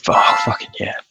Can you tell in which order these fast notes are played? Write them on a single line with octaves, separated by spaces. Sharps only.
E6 B5 F5 A5